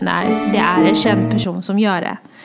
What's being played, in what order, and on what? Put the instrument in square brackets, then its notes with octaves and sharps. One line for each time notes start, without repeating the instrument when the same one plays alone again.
[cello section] A3 D4 A4 [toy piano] G#4 F#5
[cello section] D#3 G#3 [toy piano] D#4 A4
[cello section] A#2 A3 [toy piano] A4 E5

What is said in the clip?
när det är en känd person som gör det.